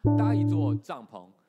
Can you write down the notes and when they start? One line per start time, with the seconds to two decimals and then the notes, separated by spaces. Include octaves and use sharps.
0.04 A2 D4